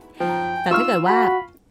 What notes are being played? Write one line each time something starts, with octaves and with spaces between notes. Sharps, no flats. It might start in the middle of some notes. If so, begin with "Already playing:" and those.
F3 G5
F4 C#6 E6 F6
F#4 B5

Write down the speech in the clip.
แต่ถ้าเกิดว่า